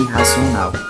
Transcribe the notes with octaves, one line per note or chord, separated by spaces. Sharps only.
A#3 G#4 A#4 C#5